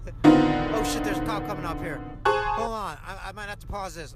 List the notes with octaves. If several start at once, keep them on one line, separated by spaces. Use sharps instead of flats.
D3 D#3 B3 C4 D#4 F4
G#4 C5 G#5 A5 C#6 F#6